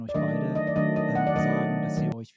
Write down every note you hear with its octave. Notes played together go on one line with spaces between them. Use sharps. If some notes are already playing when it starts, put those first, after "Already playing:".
D5
D#3 F#3 A3 D4 D#5
D#5
D5
D#3 F#3 A3 D4 D#5
D#5
F#5
D5
D#3 F#3 A3 D4 D#5
D#3 F#3